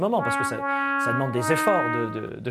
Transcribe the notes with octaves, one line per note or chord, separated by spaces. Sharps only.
C#4
C#4
D#4